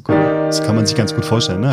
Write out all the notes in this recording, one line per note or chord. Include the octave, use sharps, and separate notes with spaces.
D#3 A#3 D#4 G4 D5